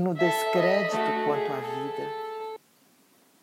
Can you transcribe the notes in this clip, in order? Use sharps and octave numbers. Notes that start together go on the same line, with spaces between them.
A4 E5
D#5 B5
A3 F#4
G#4
A4
A4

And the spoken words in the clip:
no descrédito quanto à vida.